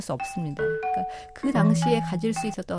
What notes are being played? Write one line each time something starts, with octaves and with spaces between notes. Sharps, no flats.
G5
A4
F#5
D#4
E3
G#5
G5